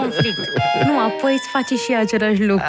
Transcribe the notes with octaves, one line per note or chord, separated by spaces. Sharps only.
G#6
F5 G#5
D#4 G4
B5 A6
A#4